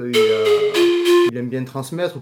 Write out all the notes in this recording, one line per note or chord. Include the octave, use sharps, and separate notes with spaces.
A4
G#4
F4
F4